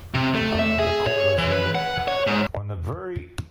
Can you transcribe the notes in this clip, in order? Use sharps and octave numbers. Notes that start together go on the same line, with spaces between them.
C3
A3
E5
G#4
C#5
E3
B4
F#5
C#5
G#2